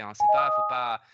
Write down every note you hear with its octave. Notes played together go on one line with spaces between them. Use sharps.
G#5
D#5
D#6